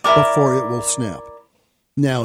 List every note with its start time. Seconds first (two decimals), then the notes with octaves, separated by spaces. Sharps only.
0.04 E4 A4 A#4 D5